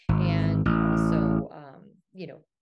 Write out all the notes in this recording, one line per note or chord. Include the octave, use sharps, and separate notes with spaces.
G#1
A1